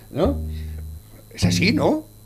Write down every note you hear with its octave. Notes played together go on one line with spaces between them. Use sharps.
D#2
D1 G#2 F3 C4